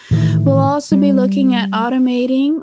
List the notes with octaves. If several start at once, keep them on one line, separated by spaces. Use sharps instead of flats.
A2 D#3 E3
G3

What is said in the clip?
We'll also be looking at automating